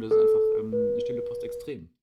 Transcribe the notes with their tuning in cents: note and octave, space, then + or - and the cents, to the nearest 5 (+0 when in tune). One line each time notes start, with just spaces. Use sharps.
A4 -15
B4 -40